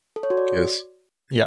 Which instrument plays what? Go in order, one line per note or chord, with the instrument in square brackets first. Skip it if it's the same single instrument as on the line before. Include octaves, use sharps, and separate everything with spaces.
[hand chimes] A4
C#5
F#4
D5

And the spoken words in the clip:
I guess. Ja.